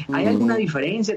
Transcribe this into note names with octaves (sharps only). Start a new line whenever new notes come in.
C#3
G#2
A#2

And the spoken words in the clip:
¿Hay alguna diferencia?